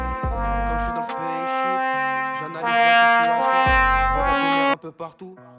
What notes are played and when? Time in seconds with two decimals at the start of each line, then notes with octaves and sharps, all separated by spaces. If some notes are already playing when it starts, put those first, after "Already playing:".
Already playing: C4
0.31 A#3
1.09 C4
2.62 A#3
3.39 C4
4.16 C#4